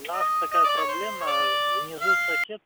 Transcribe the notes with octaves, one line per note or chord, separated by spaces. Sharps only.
D#5
D#5
D5
C#5
C5
C#5
D5
F5